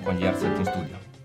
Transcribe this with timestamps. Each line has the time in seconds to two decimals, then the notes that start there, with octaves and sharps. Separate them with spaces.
0.06 B4
0.22 C4 D4 E4
0.41 G3 A3 D4 G4 G#4
0.66 C5 F#5